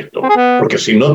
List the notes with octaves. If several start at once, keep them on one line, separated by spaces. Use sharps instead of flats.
C4
G#4
B3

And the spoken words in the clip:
esto. Porque si no